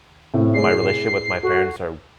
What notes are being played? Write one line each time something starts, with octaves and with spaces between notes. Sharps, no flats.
A2 C3 E4
E4 G#4 D5 C7
F#4 A4